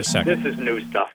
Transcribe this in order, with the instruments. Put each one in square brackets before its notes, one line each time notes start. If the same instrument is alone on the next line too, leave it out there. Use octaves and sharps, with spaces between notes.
[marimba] E3 G3 A#3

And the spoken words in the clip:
is second. this is new stuff,